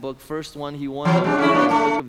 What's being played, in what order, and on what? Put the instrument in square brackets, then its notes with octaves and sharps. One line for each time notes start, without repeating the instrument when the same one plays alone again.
[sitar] E3 F#3
G#3 D4
C#4 E4
A#3 D4
A3